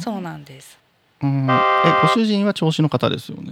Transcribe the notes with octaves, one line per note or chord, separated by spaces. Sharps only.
G4 C5 D#5 F5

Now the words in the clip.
そうなんです。うん。えご主人は銚子の方ですよね。